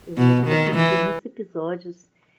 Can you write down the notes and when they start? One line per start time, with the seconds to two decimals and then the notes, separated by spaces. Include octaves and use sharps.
0.17 B2
0.47 D#3
0.75 E3